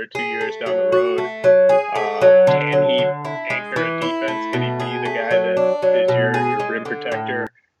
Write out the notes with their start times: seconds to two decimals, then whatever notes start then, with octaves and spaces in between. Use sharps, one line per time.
0.15 G#4
0.41 A3
0.66 F#3
0.92 F#4
1.18 A3
1.44 F#3
1.69 G#4
1.95 A3
2.21 F#3
2.47 D3
2.72 F#3
2.98 D3
3.25 E4
3.50 G#3
3.76 E3
4.02 E4
4.28 A3
4.53 B2
4.80 G#4
5.05 A3
5.31 F#3
5.57 D4
5.82 F#3
6.08 B2
6.34 G#4
6.60 G#3
6.85 D3
7.12 A2